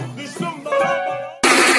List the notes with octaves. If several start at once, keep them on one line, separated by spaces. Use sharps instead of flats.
C#5 F#5 G5 C#6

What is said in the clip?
Düştüm bana